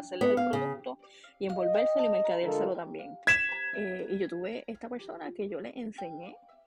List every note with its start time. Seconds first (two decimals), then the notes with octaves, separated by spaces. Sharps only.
0.21 B3
0.37 F5
0.53 C#3
1.54 D#5
2.43 D3 G#3 F4 A4 A#4
3.27 G#6 B6 E7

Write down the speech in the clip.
hacerles el producto y envolvérselo y mercadeárselo también. Eh, y yo tuve esta persona que yo le enseñé